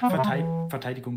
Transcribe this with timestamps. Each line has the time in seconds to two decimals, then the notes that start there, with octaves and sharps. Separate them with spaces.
0.03 B3
0.10 F#3
0.17 C3
0.24 G#3
0.31 E3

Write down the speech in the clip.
Vertei